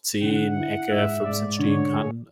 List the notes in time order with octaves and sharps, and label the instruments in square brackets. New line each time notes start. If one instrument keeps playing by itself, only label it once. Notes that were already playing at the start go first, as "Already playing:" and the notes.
[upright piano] D3 [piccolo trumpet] F#5
[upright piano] E4
[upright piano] G#2 [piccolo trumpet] E5
[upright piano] G#2 [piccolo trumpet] D5
[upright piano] D3 [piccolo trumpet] C#5
[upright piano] G#4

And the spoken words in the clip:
10, Ecke, 15 stehen kann.